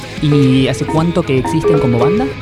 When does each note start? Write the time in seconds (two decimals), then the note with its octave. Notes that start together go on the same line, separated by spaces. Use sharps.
0.32 A4
0.88 E4
1.45 E4
1.64 G#4
1.74 B4
2.01 G#4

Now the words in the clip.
¿Y hace cuánto que existen como banda?